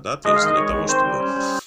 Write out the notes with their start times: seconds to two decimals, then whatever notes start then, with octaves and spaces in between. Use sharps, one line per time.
0.25 G#3 D#5
0.36 F5
0.42 D#3
0.47 D#5
0.57 G#3 C#5
0.73 D#3
0.89 C4 C5
1.05 G3
1.20 C#4
1.36 G3